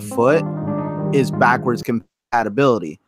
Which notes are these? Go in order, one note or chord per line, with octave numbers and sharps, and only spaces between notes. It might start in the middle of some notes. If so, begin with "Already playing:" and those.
Already playing: G#2
C4
D#3 G3 D4
F4
D#4
G#2 D4
D#4
D#3 G3
G#2 F4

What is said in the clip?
foot is backwards compatibility.